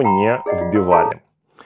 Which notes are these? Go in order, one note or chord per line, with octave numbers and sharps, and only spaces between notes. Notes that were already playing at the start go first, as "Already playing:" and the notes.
F5 G5 A#5 B5 C#6
G#4 D5 D#5 F#5
F4 D5
A#4 F5 C6
G#4 A4 C#5 F5 A5 A#5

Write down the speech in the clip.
не вбивали.